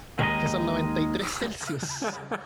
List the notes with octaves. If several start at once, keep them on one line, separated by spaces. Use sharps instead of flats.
D#2 D#3 G#3 C4 D#4 D#5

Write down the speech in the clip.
que son 93 Celsius.